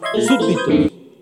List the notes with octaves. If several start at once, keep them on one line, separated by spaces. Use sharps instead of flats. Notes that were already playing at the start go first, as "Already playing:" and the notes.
C#5 D#5 E5 C6 G#6
A#2 G#3 A3
B4 F5 A#5
A3 A#3 E4 C5
B4 C5 D#6 G6 G#6
E2 G2 D3 D#3 A3 C4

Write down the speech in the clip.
súbditos